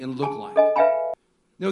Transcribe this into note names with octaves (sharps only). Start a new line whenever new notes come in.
G#4 G#5 A5
A4 D#5 G#5
B4 E5 F5 G5 G#5 B5